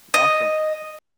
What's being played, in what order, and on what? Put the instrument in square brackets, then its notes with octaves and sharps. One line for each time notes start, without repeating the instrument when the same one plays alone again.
[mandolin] D#5